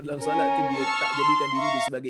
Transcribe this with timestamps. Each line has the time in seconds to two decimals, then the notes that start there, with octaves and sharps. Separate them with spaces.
0.19 C#4 A#4
0.74 A5 C#6 E6 F6
1.16 C6
1.56 E5 F5 A#5 C#6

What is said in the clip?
dalam solat tu dia tak jadikan diri dia sebagai